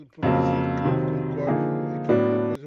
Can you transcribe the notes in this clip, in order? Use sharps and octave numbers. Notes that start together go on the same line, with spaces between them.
F2 C#3 F#3 A#3
C3 D#3 F#3
D3 F3 A#3 D#4 G#4
A2 F#3 B3 D4 F#4